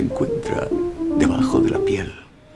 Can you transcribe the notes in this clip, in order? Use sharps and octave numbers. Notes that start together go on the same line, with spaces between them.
C5
A#4
A4
F4
E4
D4
C4
C4
E4
G4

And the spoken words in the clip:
encuentra debajo de la piel.